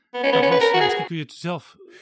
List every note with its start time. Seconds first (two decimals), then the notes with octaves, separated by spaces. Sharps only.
0.14 B3
0.23 C#4
0.32 B3
0.42 C#4
0.51 B4
0.61 A#4
0.74 F#4
0.80 G#4